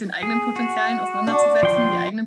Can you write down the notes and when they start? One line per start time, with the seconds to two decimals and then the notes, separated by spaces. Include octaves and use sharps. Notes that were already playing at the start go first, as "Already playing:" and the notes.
0.23 G#4
0.56 F#4
1.27 D4
1.63 F3 G5 C6